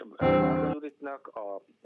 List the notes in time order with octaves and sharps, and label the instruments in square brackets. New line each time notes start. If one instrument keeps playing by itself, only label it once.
[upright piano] E2 D3 G3 [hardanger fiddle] C4